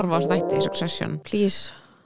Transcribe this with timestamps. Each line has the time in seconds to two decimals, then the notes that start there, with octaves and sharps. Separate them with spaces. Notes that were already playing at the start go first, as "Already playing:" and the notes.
0.13 C#3
0.26 D#3
0.38 F3
0.49 G3